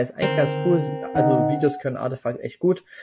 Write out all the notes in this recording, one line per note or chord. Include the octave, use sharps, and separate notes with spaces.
D3 D#3 C4 A#4
D3 D#3 D#4 F#5